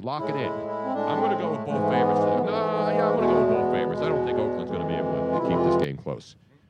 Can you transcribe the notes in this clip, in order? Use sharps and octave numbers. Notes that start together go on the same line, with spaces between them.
A2 G#3 E4
E4
E4
C4
A2 G#3 D4
C4
A3
G#2 E3 G#3 A3
A3
B3
G#3
B3
G#2 E3 G#3 A3
G#3
E2 B2 G#3 A3
A3
B3
E2 B2 G#3
F2 C3 E3 G#3
F4
F2 C3 E3 G#3 E4
E4
F4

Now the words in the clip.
Lock it in. I'm going to go with both favorites today. No, yeah, I'm going to go with both favorites. I don't think Oakland's going to be able to, to keep this game close.